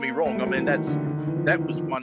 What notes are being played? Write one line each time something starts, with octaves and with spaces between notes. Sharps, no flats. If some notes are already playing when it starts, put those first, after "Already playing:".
Already playing: A#3
A3
G3
F#3
E3
D#3
D3
D3
D#3
E3
F3
E3
D#3
F3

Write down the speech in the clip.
me wrong. I mean, that's that was one